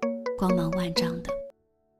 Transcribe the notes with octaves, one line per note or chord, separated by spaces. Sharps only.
A#3 C#5
B4
A#3 C#5
C#5
A#3 B4
C#5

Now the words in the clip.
光芒万丈的。